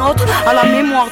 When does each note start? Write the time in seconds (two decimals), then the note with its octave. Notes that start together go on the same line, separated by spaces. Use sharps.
0.19 B4
0.26 A4
0.33 C#6
0.40 D#5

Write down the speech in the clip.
autre. À la mémoire